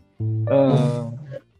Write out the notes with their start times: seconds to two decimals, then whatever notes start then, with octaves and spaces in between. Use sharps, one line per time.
0.20 A2
0.47 D5
0.70 A#3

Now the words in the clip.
Uh...